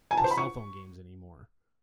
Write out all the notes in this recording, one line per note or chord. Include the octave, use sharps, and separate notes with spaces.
G#5
A5
C5
B5
C#6